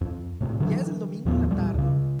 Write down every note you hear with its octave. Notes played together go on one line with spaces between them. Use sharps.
F2
A2 C3
D3 E3 F#3
D#2 A2 F3 B3
E2 A#2 G3
C#2 C#3